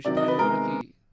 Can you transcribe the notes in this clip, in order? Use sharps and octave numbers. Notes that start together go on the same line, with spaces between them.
C3 D#3 F#3 D5
D#5
B4
C3 D#3 G#3 B3 A#4